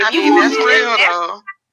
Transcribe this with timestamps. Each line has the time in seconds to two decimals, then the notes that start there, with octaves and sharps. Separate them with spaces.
0.12 E4
0.22 D4
0.32 F4
0.41 C#4
0.51 A4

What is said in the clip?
And if I you mean, want that's it, real though.